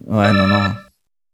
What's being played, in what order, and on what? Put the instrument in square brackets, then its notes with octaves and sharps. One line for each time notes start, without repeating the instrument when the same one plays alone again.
[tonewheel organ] D5 E6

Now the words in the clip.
Ouais, non, non.